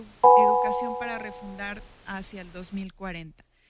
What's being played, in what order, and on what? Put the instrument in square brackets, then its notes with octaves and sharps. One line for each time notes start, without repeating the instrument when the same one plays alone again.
[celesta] B4 F#5 G#5 B5